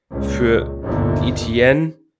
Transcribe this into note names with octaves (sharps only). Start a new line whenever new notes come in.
C#2 A#2
G1 D#2 A#2 D3 E3